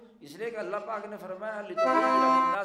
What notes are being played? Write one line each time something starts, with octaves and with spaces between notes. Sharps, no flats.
E5
C4
E4
C4